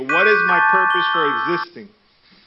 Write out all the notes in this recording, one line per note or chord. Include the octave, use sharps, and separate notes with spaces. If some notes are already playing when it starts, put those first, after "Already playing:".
C#6 D6 F#6 G6 B6 D#7
A5 C#6 D6 G6 A6
G7
E6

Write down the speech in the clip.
What is my purpose for existing?